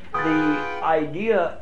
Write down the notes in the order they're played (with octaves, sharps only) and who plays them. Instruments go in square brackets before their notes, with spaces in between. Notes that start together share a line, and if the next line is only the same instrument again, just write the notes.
[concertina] F4 B4 F#5 [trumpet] G#4 [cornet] G5 [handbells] D#6 A6